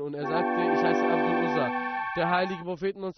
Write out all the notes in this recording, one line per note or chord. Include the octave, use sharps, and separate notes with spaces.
B3 D4 F4 G4 G5 A5 C#6